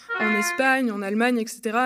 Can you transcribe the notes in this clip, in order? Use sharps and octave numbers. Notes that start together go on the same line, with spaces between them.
A#4
F#4
F4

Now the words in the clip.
en Espagne, en Allemagne, etc.